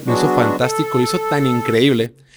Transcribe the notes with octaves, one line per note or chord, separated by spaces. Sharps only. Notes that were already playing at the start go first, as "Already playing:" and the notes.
F#3 G#3 B3 D4 F#4
A4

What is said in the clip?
Lo hizo fantástico, lo hizo tan increíble